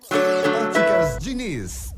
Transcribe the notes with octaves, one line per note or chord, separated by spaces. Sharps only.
F#3 A3 D4 A4 C#5
F#3 A3 D4 A4 C#5
A3 E4 B4 E5